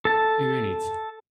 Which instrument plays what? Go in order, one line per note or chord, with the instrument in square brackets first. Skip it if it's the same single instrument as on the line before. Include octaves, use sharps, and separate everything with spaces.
[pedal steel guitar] A4 A5